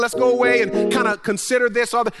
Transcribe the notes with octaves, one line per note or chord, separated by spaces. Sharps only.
C4 G4 A#4 D#5
C4 G4 A#4 D#5
G3 A#3 F4 G#4 D#5